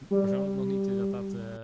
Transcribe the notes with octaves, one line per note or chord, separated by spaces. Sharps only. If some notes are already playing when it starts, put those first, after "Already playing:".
G3